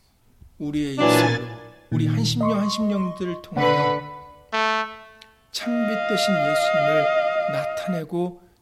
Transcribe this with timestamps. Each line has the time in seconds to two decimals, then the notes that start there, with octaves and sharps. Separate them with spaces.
0.98 A#2 E3 F#3 D4 G#5 A6
1.92 A#2 D#3
2.41 D#5 C6 C#6
3.57 D3 B4 F#5
4.53 A3
5.62 D#5 F5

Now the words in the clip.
우리의 입술로, 우리 한심령 한심령들을 통하여 참빛 대신 예수님을 나타내고